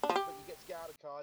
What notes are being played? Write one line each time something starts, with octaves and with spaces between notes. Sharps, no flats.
D4
F3
G4